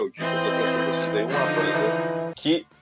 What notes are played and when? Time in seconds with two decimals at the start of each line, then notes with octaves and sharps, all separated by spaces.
0.20 E3 C4 D#5
1.29 D3 F3 D#4
1.74 E3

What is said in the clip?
é o Dicas, eu trouxe para vocês aí uma banda que